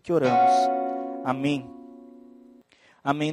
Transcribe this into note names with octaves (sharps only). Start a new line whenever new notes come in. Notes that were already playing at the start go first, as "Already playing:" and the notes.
B3 C#4 F4 F#4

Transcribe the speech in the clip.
que oramos. Amém. Amém.